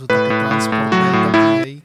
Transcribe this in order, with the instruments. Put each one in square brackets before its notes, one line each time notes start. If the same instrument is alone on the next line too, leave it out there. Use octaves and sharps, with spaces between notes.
[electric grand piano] A2 B4
A2
A2
A2
F#3 F#4
A2
A2 E4